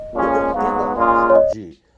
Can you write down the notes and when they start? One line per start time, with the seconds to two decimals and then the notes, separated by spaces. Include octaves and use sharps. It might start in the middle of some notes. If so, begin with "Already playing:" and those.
Already playing: D#5
0.13 A#2 F3 G#3 C#4 G#4
0.54 G#2 F#3 B3 F5
0.94 A#2 G#3 C#4 F4 G#4
1.30 C#5
1.35 D#5